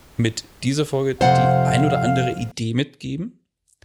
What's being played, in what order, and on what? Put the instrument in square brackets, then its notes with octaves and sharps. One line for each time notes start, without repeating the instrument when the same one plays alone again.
[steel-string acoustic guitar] F2 C3 [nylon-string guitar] C5 F#5 [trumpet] F5